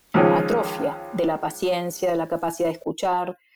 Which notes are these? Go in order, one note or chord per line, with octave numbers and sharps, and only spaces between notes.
C#2 D#3 F3 G#3 C#4